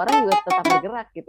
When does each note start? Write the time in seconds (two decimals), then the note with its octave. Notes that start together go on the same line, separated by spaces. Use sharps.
0.08 G#4
0.12 A4
0.32 G#4
0.50 F#4
0.65 E4
0.70 F#4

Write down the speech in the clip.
orang juga tetap bergerak gitu.